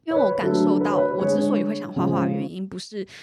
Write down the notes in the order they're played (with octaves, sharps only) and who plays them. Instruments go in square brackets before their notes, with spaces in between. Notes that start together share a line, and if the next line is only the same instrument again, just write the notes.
[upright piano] C#5
B4
D3 F#3 A3 A4
B4
C#5
B4
D3 G#3 C#5
C#3 F3 G#3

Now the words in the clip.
因为我感受到，我之所以会想画画的原因，不是